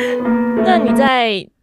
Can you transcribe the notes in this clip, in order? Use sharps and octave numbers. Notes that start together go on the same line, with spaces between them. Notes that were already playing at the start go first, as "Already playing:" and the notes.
Already playing: B3
B3
A#3
A3
A#3